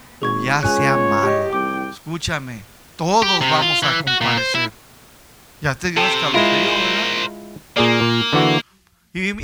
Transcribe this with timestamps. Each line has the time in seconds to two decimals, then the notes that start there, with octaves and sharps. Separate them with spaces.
0.22 G#1 G#4 C#6 G#6
0.63 C#2 G#4 C#5 G#5 F#6
1.22 G4 D#5
1.53 C2 G5 D6
3.22 G4
3.41 C3
3.62 F4
3.83 E3
4.07 F#4
4.21 A#2
4.38 C5
4.55 E4
5.97 C3 A4 G5
6.34 G#3 E4 F4 A#4 C5
7.77 A#2 A#3 G#4 D5
8.01 A#2
8.33 D3 E3 F#4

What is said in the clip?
o ya sea malo. Escúchame, todos vamos a comparecer. Ya te dio escalofrío, ¿verdad? Y